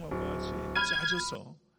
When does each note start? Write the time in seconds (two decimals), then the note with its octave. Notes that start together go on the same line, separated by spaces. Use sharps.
0.11 D1
0.75 B5 F6 G#6 D#7